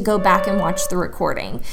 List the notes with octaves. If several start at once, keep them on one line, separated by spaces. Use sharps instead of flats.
C#5 D5